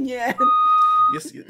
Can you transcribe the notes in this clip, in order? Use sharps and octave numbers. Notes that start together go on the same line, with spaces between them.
D#6